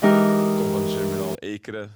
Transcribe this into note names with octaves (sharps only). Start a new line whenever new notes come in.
E3 G#3 D#4 E4 G4 A#4